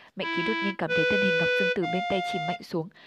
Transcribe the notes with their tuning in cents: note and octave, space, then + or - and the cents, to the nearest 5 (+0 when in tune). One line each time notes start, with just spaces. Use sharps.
E4 +5
B4 +5
F5 +15